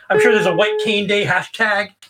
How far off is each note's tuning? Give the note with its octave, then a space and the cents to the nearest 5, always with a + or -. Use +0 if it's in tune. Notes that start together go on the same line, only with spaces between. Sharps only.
G#4 +45